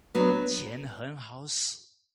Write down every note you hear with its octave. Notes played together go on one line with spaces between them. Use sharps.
F#3 B3 D4